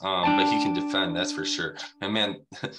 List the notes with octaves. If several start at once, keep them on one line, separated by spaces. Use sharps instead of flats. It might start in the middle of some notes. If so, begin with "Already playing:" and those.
D4 G5 A5